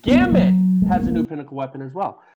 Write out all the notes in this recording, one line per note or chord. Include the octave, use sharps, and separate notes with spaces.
B3
A#3
F#3
G#3
A#3
A#3